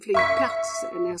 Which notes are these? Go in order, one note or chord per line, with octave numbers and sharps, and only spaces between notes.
E5 C#6 B6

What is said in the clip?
flygplats när jag